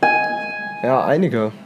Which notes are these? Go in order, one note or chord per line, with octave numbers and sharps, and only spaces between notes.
G#5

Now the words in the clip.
Ja, einige.